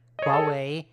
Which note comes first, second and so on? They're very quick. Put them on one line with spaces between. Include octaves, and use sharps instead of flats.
D#5 C#5 G#4 A5 A4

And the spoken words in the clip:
หัวเว่ย